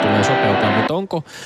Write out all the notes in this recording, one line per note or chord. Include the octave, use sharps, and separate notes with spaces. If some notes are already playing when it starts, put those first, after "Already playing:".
Already playing: C3 E3 G3 D4
G4
F#4
A2 F#3 A3 C4 G4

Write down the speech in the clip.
tulee sopeutua. Mutta onko,